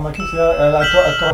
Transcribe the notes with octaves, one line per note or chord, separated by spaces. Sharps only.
E6 E7
F6 G6 B6 E7 F#7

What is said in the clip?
מקיף זה התורה.